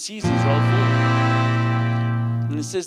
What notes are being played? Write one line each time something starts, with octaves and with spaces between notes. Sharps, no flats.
A#2 F3 C4 E4 G4